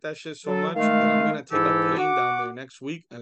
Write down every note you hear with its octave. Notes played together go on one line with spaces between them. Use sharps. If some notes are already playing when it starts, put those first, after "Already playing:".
F#3 A4
D#3 G#3 A3 F5
G#2 E3 E4 G4 A4 E6
F#4 F#5 D6